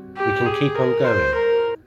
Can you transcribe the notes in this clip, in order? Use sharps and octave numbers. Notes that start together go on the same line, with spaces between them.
G4
G#4
A#4
C5
A#4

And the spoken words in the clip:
we can keep on going.